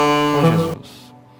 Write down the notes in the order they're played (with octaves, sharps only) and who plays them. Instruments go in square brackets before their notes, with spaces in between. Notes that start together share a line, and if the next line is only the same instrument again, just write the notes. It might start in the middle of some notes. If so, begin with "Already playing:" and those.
Already playing: [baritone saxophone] D3
[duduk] E3